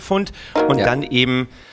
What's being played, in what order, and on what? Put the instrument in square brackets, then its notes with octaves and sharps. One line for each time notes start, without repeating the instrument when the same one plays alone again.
[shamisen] F#3 A#3 D#4